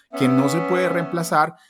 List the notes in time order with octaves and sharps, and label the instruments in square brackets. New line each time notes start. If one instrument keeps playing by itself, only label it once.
[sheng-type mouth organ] B3 [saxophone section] C#4 [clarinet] E5